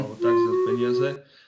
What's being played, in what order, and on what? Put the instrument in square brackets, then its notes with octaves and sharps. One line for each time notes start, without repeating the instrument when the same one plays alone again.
[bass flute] F4
F#4
G4
F#4